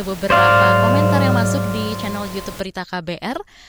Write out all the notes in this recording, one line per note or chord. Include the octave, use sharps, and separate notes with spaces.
G#2 F#3 C5 D5 F5